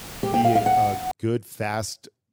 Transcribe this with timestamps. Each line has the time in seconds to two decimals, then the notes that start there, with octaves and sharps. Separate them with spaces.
0.23 G4
0.34 G5
0.44 F5
0.55 F5
0.66 F#5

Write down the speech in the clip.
be a good, fast